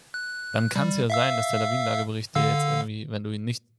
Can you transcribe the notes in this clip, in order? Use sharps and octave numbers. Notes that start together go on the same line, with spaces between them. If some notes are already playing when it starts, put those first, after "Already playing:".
F#6
G3
E5 F5 E6
D3 F5 E6